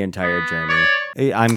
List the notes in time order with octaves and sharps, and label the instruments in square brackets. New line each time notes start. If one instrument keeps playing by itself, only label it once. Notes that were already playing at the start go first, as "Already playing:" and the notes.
[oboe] B3
[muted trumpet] C#5 [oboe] D5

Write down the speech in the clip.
entire journey. I'm